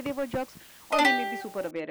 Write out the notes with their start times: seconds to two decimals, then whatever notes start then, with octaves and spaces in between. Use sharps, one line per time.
0.92 D#5
0.99 D4
1.05 G4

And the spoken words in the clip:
they were jerks, or they may be super aware